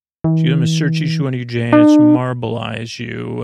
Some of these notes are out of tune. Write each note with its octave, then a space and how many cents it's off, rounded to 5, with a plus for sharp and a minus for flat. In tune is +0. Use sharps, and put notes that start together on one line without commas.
E3 -40
D4 +45